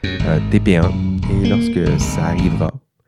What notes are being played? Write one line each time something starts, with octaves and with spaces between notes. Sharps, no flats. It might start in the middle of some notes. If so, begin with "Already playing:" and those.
F#2
G#1
F#2
D#1
A#3
F#1
G1
G#1